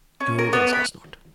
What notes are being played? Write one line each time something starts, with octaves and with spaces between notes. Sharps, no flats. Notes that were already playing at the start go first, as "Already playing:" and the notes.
C#4
A#4
B3
B5